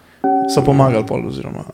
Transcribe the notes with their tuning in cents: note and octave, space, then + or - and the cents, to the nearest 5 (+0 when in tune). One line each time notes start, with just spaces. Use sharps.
C#4 +0 G4 -10 F#5 +40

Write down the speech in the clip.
So pomagali pol, oziroma.